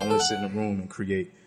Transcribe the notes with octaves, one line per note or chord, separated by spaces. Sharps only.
C5
A4
F#5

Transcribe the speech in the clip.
I want to sit in a room and create